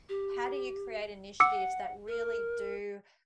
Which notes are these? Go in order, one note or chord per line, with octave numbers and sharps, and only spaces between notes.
G4
F#5 D6 E6 C#7
A#4